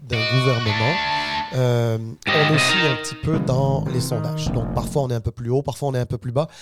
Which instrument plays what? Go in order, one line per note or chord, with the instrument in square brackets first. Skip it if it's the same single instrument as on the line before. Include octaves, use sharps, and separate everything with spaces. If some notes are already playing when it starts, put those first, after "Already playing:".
[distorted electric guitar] F#4 [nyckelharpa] D#5 D6
[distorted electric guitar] A3 D4 [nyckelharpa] A5
[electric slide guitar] G#2 G4 D#5
C3 D#5
D#4 A#4
[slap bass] C#3 E3 G3 G#3
G#1
C3 D#3 E3
D#3
F1 A#1